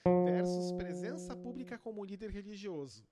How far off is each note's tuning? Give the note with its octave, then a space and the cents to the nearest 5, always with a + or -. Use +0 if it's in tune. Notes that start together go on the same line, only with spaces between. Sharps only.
F3 +40